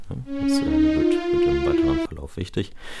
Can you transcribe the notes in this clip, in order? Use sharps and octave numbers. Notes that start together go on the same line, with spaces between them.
C#4
D#4
F4
F4
E4